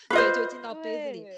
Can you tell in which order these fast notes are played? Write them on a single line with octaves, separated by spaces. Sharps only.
B4 F4 D#5 C5